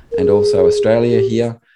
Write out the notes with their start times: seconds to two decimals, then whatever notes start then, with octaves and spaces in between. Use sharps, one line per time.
0.12 A#4
0.19 G#4
1.10 G4